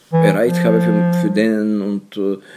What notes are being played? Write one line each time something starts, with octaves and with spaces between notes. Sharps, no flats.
E3
F3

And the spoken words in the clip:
erreicht habe für, für denen und äh,